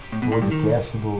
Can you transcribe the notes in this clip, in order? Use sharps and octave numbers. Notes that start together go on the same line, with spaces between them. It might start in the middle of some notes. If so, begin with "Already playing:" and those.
A2
B2
A#2
G2
D#3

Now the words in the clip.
podcast do,